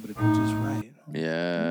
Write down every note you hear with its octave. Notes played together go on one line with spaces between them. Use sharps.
A2 D#4